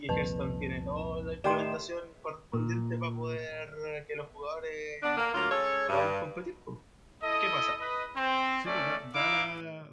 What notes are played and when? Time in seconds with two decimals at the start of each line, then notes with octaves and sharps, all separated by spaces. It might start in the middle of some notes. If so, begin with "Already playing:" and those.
0.09 C2 F2 A#2 B4 A5
1.44 A2 D#3 G4 D5 G5 C6 E7
2.53 A#2
5.03 B3 D4
5.18 A#3
5.34 D2 F#3 A#3 F4 A#4
5.51 G#3 C#4 A4 C#5
5.89 G2
7.23 E4 A4 D#5
7.80 B4 D#5
8.17 C4
8.66 A3 C#4 D5
9.15 D#4 E4 E5 F5 D6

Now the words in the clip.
que Hearthstone tiene toda la implementación correspondiente para poder que los jugadores podamos competir. ¿qué pasa? Sí, pues da, da la,